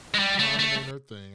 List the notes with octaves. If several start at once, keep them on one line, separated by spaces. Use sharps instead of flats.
G#3
G3
A3
A3